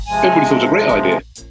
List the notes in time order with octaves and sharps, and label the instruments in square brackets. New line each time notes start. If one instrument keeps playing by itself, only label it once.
[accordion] C3 F3 G#3 G#5